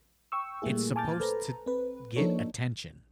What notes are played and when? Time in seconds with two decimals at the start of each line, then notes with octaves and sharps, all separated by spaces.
0.32 G5 C#6 E6
0.62 A#2 G3 A3 A#3 E4 G#4
0.96 G#5 A5 D6 F6 G6 A6
1.20 A4 B4 C5 A#5
1.66 C4 B4
2.16 F3 A#3 D4 D#4 A4 C#5